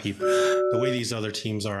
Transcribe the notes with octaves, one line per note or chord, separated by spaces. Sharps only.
F#4 D5 E6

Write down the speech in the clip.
heap the way these other teams are.